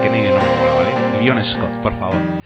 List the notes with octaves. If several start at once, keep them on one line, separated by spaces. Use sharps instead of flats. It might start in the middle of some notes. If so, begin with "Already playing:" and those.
Already playing: A#2 G3 A#3 C4
A#2 G3 A#3
A#2 G3 A#3
A#2 G3 A#3
F2 D#3 G3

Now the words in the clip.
Kennedy no me mola, ¿vale? Leon Scott, por favor.